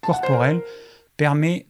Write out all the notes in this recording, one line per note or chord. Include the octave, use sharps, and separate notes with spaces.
A5
F#5
C5
A#4